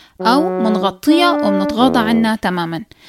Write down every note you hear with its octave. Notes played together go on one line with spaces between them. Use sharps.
F#3
D4
E2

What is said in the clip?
أو منغطية ومنتغاضى عنها تماما.